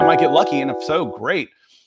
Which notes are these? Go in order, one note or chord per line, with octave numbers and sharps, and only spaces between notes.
E4 F#4 B4 D5 F#5 G#5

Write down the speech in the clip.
I might get lucky, and if so, great.